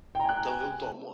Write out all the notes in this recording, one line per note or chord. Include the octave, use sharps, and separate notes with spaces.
G5 G#5 A#5 F#6